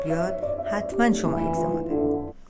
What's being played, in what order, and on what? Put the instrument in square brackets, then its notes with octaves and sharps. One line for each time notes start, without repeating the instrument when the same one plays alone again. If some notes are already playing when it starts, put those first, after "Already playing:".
Already playing: [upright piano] C#5
E5
C#5
D5
E5
D5
G4
A3
[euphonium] E3 [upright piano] A#3
[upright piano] E4
F4
E4
[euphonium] D3 [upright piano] E4